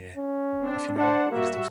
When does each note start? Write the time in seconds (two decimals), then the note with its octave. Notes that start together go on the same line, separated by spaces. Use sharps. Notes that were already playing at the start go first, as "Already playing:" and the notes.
0.17 C#4
0.61 C4 D4
0.98 D4 C5 F#5 A5
1.31 G3 A#3 F#4 E5